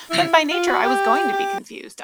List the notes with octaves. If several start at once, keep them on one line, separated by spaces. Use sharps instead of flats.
E4
F4
F#4
G4
G4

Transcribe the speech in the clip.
But by nature, I was going to be confused.